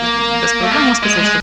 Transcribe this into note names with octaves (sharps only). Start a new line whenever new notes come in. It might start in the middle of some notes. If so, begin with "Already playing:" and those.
Already playing: A#3
A3
A#3
G#3
G#3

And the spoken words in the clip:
bez problemu specjalistów,